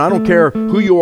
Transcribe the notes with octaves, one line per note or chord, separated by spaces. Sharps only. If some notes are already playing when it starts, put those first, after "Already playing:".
A3
A3